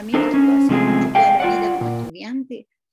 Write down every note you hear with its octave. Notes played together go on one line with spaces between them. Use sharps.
D4 A4 A#4 C5
C#4
C3 F3 G#3 A3 G#4
G#4 F5 G5
F4 D5 F#5
A#2